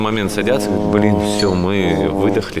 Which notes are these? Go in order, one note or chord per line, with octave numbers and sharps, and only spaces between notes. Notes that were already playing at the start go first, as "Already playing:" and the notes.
G#2
G2
G2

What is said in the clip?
момент садятся, говорят, блин, все, мы выдохли,